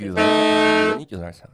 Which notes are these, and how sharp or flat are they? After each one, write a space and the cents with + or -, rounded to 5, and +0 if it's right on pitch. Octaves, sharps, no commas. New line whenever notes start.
A3 -20 D#4 +0